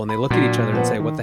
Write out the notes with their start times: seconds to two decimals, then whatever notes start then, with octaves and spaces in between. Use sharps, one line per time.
0.09 B5
0.30 A#2 F#3 D4
0.73 F3 B3 F#5
1.00 D#3